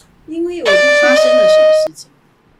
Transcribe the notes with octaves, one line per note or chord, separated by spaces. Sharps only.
D5
D#5